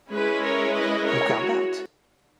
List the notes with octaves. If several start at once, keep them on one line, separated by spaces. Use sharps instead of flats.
G#3 C#4 E4 G#4 B4
A#4 C#5
B4 D#5
A#4 C#5
F#4